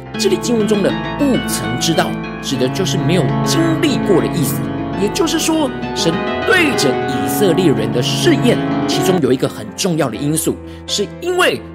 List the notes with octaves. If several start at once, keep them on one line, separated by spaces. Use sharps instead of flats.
A3 G#5
E3
E3
A3
A3 G#5
E3 A#5
E3 A#5
A3 A5
A3 F#5
E3
E3 F#5
A3
A3 G5
E3
E3 G#5
A3
C#3 A5
A3
C#3
E3
C#3
A3
C#3
E3
C#3
A3
C#3
E3
C#3
A3
C#3
E3
B2 A5
B3
B2
G#3
B2 A#5
B3
B2 A5
G#3
B2 D#5
B3 E5
B2 D#5
G#3 A4
G4
B2 G#4
B3
F#4
B2
G#3 C#4
C#3
A3
C#3
E3
C#3
A3
C#3
E3
C#3 C4
A3 D4
C#3
E3 F#4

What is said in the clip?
这里经文中的“不曾知道”，指的就是没有经历过的意思。也就是说，神对着以色列人的试验，其中有一个很重要的因素，是因为